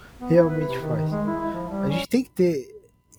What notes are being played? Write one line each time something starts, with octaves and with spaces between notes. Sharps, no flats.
B3
E4
B4
C3
D#3
D#3
G#3
E4
E4
F3
G3
C#4